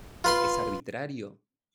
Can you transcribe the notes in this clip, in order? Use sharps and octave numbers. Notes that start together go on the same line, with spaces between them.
F4 B4 C6